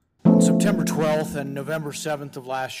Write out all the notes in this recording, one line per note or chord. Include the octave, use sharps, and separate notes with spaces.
F3 A3 B3 C#4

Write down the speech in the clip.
On September 12th and November 7th of last